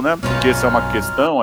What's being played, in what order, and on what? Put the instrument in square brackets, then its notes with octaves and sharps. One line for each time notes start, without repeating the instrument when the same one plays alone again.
[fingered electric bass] B1 G2 B2 [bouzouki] C#4 D#4 F4 [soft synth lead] F6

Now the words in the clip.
né? Que essa é uma questão.